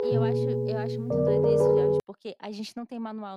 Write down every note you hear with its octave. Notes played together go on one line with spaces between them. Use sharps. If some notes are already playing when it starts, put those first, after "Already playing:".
Already playing: G#4 B4
B2 A#3
F2 D3 F#3 B3 A#4 D5
G#4 B4
A#4 D5
G#4 B4